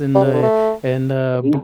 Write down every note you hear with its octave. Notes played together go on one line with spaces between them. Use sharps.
G3
C#3
D3
A3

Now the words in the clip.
and the and the